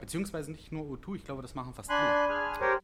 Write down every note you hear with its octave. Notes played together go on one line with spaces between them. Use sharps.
D4 G#5 B5 C6 F#6
G#4 G#5 F6
G4 A#4 C5 C#5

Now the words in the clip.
Beziehungsweise nicht nur O2, ich glaube, das machen fast alle.